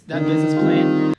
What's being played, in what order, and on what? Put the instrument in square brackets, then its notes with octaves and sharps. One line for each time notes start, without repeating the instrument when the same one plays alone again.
[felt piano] D3 [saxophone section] D#3
[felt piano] G3 C4 F4